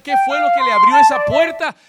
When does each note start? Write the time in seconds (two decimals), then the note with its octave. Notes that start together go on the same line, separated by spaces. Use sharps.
0.10 G5
0.30 F5
0.60 C6
0.90 A5
1.10 D5
1.30 E5